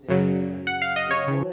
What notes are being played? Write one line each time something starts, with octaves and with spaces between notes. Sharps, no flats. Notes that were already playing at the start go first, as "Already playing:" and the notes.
F#2 C#3 F#3
F#5
F5
D#5
C#5
C#3